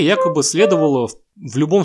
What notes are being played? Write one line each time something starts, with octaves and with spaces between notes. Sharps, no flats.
C5
D5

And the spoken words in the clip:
якобы следовало в любом